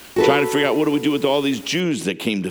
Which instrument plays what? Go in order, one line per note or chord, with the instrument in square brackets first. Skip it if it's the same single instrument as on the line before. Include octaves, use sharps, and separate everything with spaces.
[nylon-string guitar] F#4 A4 B4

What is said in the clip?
trying to figure out what do we do with all these Jews that came to